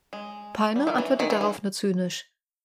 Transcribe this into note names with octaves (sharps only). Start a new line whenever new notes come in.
G#3
G3
D#3
E3
D#3
E3
E3